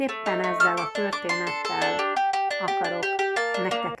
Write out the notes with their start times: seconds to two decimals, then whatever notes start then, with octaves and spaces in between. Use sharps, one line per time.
0.09 A3
0.26 D#4
0.44 A3
0.60 A4 F6
0.77 A4 D6
0.95 D4
1.13 D4 D6
1.29 D4 C6
1.47 A4
1.65 A4
1.82 D4
1.99 G4
2.16 G4
2.33 G4
2.50 D4
2.68 G4
2.84 D4
3.03 G4
3.19 G4
3.36 A#3 A5
3.54 D4
3.71 A#3